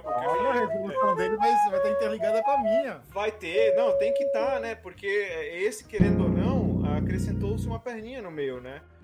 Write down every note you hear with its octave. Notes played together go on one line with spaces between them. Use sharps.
D#5
B4
E5
C5
A4
G#5
C#5
E5
G#5
E5
C#5
B1 F#2 F3 G#3